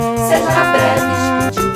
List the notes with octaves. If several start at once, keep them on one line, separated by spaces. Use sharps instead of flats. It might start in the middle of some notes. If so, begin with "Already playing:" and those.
Already playing: A#3
C4 F4
F4